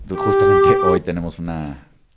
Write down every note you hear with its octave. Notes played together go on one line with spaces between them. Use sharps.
G4